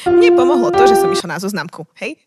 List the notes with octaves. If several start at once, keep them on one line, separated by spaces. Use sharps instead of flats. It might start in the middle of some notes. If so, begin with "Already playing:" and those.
F4
G4